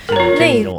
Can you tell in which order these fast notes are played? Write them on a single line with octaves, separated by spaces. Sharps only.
A#4 A#5 C#5 F4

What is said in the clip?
这个那